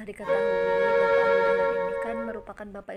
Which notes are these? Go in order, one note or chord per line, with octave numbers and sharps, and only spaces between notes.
A#4 C#5